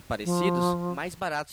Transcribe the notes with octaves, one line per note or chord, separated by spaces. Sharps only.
F3